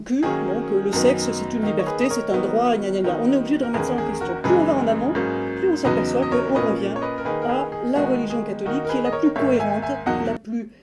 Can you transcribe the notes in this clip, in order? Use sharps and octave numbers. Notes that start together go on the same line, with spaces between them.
D#3 F#3 A#3 C#4 G#4
F#2 D#3 F#3 B3 D#4
D#3 A#3 D#4
C#5
G#4 B4
D#5
A#4 C#5
D#3 F#3 B3 D#4
D#3 F#3 B3 D#4
A#4
E2 D#3 A#3 C#4 G#4 B4
G#4
F#4 A#4
F#2 C#3 E3 G#3 G#4 B4
G#2 F#3 A#3 C#4
E2 C#3 F#3 B3 D#4 B4 D#5
D#5
A#4 C#5
A#2 A#3 C#4 B4 D#5
C#5
B4 D#5
A#4
D#3 A#3 D#4 G#4 B4
A#4
G#4 B4
G#4
D#3 G#3 B3 F#4
G#4
D#3 A#3 D#4 F#4 A#4
A#4
G#4 B4
D#5
A#4 C#5
G#2 D#3 A#3 C#5 E5
E5 G#5
E5 G#5
E2 B2 F#3 A#3 D#4 D#5 F#5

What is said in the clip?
cul, que le sexe c'est une liberté, c'est un droit, gna, gna, gna. on est obligé de remettre ça en question. Plus on va en amont, plus on s'aperçoit qu'on revient à la religion catholique qui est la plus cohérente, la plus